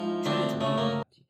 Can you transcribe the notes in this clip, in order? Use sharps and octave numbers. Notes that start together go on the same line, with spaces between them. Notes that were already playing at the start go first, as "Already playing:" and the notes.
Already playing: G#2 F3 E4
D2 C4 D4
C#3 A3
A#3